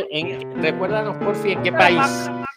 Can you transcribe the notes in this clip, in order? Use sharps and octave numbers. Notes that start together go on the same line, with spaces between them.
C3
F3 B3
D3
A3 E4 G#4
B2
B3 F4 B4 D5